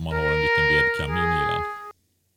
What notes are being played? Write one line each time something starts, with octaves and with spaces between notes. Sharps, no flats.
A#4
G#4